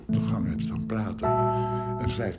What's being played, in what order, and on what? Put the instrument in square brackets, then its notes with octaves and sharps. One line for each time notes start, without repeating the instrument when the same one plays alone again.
[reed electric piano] A2 C#3 E3 [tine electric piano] A3
[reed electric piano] A#2 G3 F#4 [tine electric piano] E5 A5 E6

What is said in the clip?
op de gang hebt staan praten... en vijf